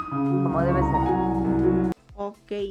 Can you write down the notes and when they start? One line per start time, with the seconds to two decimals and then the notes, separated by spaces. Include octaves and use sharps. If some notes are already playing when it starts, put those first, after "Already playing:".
Already playing: D#6
0.11 C#3
0.30 F#3
0.50 C#2
0.68 C2 C#6
0.82 A#5
0.87 C2
0.94 A#5
1.02 F#5
1.06 F#3 G#5
1.25 C2
1.44 C2
1.63 F#3